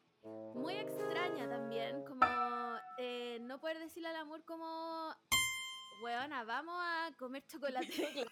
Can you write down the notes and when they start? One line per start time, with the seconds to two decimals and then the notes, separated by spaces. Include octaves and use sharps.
0.23 A2
0.53 C3 D#3
0.97 G#4
1.39 C#3 C#4
2.21 F#5 E6 A6 D7
5.32 C6